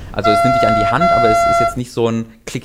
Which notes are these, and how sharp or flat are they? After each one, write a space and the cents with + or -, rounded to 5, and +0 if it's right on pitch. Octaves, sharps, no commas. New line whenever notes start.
F5 -40
F5 -40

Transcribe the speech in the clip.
Also es nimmt dich an die Hand, aber es ist jetzt nicht so ein Klick